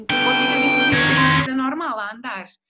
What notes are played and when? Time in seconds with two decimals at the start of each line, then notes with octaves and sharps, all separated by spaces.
0.10 D3 B3 G5
0.93 D#3 C#5
1.17 C6